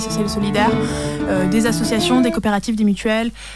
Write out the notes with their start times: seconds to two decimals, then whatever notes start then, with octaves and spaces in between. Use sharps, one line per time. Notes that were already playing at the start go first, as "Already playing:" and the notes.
Already playing: A3
0.09 E3
0.26 D2
0.41 D3
0.57 D2 B3
0.65 A3
0.72 D3 B3
0.88 D2 D4
1.04 D3
1.20 D2 D4
1.36 D3
1.52 F2
1.67 E3
1.83 F2 E4
1.98 E3 F4
2.15 E4